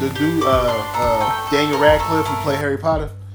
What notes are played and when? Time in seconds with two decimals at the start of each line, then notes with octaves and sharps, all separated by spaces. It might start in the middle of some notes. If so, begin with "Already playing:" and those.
Already playing: D4
0.15 G4
0.41 F#4 D6
0.68 D4 C6
0.94 A4 A#5
1.20 A3 G5
1.47 A4
1.73 A4 A#4
1.99 A3 A4
2.25 A3 A#4